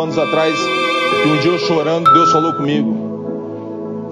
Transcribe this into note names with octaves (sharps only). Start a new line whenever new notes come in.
C5 D6
E6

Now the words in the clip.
anos atrás, que um dia eu chorando, Deus falou comigo.